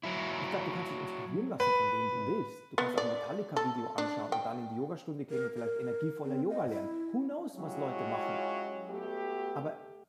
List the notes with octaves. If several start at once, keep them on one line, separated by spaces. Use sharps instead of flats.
F#3 E4
B4
B3
D5
A4
D4
G5
A#4
A#4
C4
D#5
E4
F#3 G#3 C#4 E4 F4 G4
A3 B3 F#4 G4